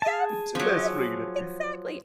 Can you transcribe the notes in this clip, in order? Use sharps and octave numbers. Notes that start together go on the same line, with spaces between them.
G#4 A5
F3 F#3